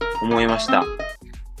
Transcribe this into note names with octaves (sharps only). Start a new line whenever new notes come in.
A#4
A#5
A#3
A3
C4
G#4
D#5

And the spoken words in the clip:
思いました。